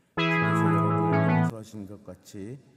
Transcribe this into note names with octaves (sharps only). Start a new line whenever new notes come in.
E3 E4 G#4
A2
E3
E3
A2 C#4
B3